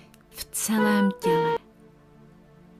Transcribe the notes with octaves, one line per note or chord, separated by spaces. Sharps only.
B4
A#4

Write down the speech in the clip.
v celém těle.